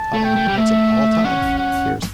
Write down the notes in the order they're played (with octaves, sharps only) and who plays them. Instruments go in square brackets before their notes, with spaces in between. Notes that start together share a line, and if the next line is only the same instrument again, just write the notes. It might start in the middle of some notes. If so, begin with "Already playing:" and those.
Already playing: [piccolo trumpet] A5
[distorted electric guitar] A3
[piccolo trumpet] G5
[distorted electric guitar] A3
G3
[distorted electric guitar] A3 [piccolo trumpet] E5
[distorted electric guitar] C#4 [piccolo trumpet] F#5
[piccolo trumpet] F#5